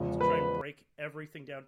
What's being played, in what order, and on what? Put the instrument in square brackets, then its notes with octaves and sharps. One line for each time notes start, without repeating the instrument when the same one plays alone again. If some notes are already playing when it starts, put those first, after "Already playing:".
Already playing: [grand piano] E2 C#3 F3 G#3
B4